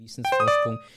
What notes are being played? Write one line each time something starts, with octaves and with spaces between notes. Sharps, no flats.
G5
C5
D#6
D5